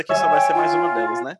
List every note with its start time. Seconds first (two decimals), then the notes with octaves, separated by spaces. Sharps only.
0.09 C#5 E5 G#5
0.32 G5
0.54 F4